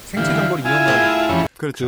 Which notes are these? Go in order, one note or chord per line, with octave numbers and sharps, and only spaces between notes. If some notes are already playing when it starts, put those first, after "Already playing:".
D3 E3 G3 F5
E4 F4 G#5
A2 G#4
F2 E3 G3 C#4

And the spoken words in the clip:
생체 음. 정보를 이용한 그렇죠.